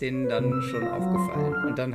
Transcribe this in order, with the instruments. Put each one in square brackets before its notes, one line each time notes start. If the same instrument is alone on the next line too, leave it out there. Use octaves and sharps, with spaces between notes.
[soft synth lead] C#5
B4
C3
E6
A#6
F4
F#3
C6
D3
F6
D4